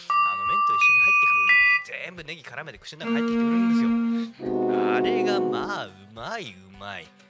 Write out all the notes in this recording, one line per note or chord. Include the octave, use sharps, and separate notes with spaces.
D6
D#7
B6 F7
A#3
C3 G#3 B3 D#4 F#4